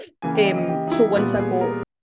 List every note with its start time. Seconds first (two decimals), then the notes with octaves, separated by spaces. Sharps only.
0.22 C#3 E3 A#3 G#5
0.35 G5
0.45 D#5
0.58 D#5
0.69 G4
0.87 D#4
0.92 E4
1.15 A#2 G3 B3
1.39 G#4
1.61 A#4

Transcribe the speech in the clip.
Um. So once I got